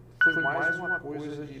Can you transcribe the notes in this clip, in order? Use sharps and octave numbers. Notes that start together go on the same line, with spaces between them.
F#6